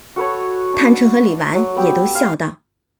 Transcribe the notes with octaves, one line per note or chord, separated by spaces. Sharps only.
F#4 A4 B4 C#5
D4
F#3
B3 G4 B5 E6
F5 G#5 C6